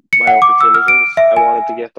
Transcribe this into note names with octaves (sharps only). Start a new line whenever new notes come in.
C#7
F#5
D6
E6
F6
D7
E5
G#5